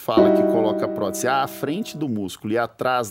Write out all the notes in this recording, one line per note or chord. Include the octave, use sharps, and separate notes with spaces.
G3 D#4 E4 F#4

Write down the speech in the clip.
fala que coloca a prótese à frente do músculo e atrás